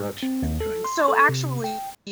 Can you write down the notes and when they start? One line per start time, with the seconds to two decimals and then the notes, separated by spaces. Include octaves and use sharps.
0.23 C4
0.42 D#2
0.60 A4
0.84 C6
1.08 A4
1.29 C3
1.64 G5